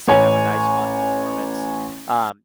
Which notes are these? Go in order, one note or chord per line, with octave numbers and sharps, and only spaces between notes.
A1 C#5 G#5